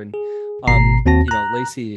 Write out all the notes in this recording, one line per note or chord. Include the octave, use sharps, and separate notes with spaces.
G#4
G#1 B2 A#5 C7
D#2 C4 F#4 A5 A#6
A#5 F#6